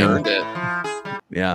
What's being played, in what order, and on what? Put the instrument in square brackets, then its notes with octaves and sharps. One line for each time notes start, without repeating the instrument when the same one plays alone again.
[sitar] E3
E4
A2
F3
G#4
G3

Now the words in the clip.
He's ring. earned it. Yeah.